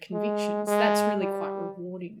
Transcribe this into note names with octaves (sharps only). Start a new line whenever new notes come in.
G#3
G#3
G3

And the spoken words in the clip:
convictions. That's really quite rewarding.